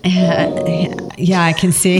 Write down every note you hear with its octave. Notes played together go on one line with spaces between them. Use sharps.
G1 F2 C#3 F#3 A#3 D5 E5
C#5 D#5